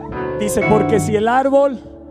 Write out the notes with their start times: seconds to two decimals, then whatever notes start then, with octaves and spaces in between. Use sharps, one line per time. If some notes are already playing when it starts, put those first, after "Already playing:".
0.12 B2 F#3 C5
0.61 G2 D#3 E4 F#4 E5 C#7